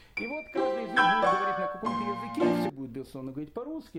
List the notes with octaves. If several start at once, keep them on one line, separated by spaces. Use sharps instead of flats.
D7
E4 G4 C5
G5 B5 E6 G6 G#6
D5 F#5 C#6
A#2 C6
A#2 F3 D4 F4